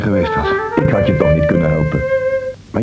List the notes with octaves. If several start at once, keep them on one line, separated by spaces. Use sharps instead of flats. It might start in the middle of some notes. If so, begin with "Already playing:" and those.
C5
A#4
A4
G4
A4
A#4
C5
D5
C5
D5
D5
C5